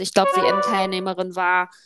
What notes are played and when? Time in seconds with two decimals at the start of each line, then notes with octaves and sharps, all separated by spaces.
0.24 C#5
0.33 F#4
0.42 B4
0.51 D5